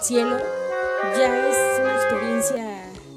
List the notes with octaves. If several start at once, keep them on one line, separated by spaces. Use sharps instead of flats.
G#4 A#4
C5
F#4
G4 D#5
C5
B4
C5
C5
G#4
G4 C#5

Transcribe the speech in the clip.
cielo ya es una experiencia